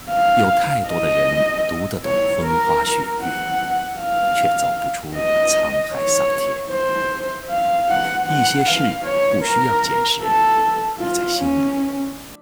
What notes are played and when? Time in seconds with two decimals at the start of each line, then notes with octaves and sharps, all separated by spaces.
0.10 F5
0.87 D#5
2.05 C#5
2.43 A#4
3.22 F#5
3.99 F5
5.15 D#5
5.93 C#5
6.71 C5
7.49 F5
7.88 F#5
8.26 F#5
8.66 F5
9.04 C#5
9.43 A#4
10.22 A4
10.99 F4
11.38 C#4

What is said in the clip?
有太多的人读得懂风花雪月，却走不出沧海桑田。一些事不需要见识，已在心里；